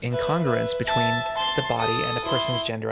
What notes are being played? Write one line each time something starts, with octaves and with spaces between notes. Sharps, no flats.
B4 E5
B4 E5
E5 A5
A5 C6
A4 D#6
E4 C6